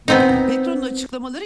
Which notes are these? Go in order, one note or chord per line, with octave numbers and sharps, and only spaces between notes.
B3 C4 D#4